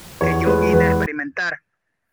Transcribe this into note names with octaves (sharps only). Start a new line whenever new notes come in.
E2 C#5
G#3 B4
E2 B4